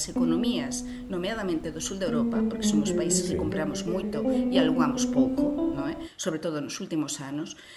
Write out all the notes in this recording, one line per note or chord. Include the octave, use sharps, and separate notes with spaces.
B3
A#3
A3
A3
G#3
F#3
F3
F#3
F#3
G3
G3
A3
G#3
A3
C4
B3
C4
B3
B3
C4
D4
E4
E4